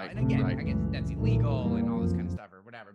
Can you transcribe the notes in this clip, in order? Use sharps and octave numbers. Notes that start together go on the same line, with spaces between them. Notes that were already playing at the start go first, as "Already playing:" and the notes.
A1 D2 G2 C3 A3
F#1 C#2 A2 E3
B1 A#2 D#3 F#3 A3
E2 A2 G3 A#3
F#1 C2 F2 F3